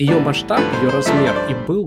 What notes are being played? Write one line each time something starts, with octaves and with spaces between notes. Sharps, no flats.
A2 E3 G3 B3 D5
G2 D3 F3 A3 B4
C5
C5
G2 F3 A3 E5
D5
C5
D5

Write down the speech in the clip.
ее масштаб, ее размер и был